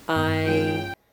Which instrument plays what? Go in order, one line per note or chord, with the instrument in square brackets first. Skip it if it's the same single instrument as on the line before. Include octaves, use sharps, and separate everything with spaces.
[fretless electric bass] G2 B3
[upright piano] F3 G#3 C#4 [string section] G5